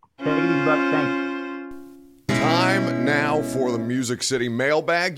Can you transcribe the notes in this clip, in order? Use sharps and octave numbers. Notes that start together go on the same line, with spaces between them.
C#4 F4 C5
B2 G#3 C#4 E4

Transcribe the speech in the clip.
Take it easy, Buck. Thanks. Time now for the Music City mailbag.